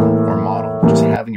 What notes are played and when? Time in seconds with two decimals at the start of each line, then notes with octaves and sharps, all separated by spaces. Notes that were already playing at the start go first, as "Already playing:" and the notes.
Already playing: A2 E3 A#3
0.83 A2 E3 G3 A#3